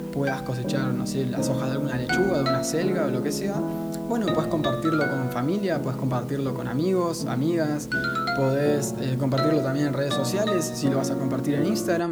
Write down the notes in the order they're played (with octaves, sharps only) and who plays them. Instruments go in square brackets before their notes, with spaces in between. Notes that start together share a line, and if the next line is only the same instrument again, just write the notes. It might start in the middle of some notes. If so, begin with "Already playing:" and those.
Already playing: [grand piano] E3 G3 B3
[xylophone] G5 G6
[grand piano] D#3 G3 A#3 D#4
C3 E3 A3 C4 D#4
[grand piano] C#3 F3 A#3 [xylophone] F#5 F#6
[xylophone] E5 E6
[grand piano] D3 F3 G#3 C#4
E3 G#3 B3 E4
[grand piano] A#2 F3 A3 C4 F4 [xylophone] D#5 D#6
[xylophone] D5 D6
E6
F6
[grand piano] F#3 B3 E4 [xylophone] F#5 F#6
[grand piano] C3 E3 G#3
B2 G3 B3 E4
C3 E3 A3
[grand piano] C3 F3 G#3 B3 E4 [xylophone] F#6
[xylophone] F6
E6
F5 F6
[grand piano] A#2 F#3 A3
[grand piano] F#3 B3 E4 [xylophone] E5 E6
[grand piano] B2 F#3 A#3 D#4 [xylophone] D5 D6
[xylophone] D#5 D#6
[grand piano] F#3 A#3 C#4 F4
A2 F3 A3 D4 F4